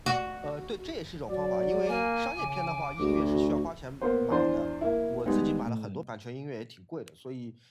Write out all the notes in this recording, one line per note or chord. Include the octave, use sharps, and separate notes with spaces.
F#4
F#3 D5
A#3 G#5
C#3 D6
D2 F#4
A#3 B3 C5
E2 D4 C5
A#3 E4
G3 G#3 B3 D#4